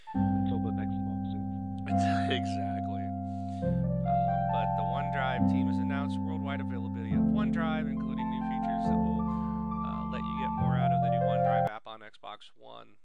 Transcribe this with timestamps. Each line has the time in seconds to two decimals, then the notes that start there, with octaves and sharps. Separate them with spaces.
0.07 A5
0.14 A1 G2 G3 C4 G5
1.89 G2 G3 C4 F5
3.62 C2 C3 F3 C5
3.84 D5
4.05 F5
4.28 G5
4.49 A5
5.37 G2 G3 C4
7.10 D2 D3 F3 A3 C4
7.97 C6
8.18 A5
8.41 G5
8.62 F5
8.84 D2 D3 F3 A3 A5
9.19 D6
9.28 C6
9.71 D6
9.93 C6
10.14 D6
10.37 A5
10.57 F2 C3 F3 G5
10.79 F5
11.02 D5
11.21 C5
11.29 D5
11.37 F5
11.46 G5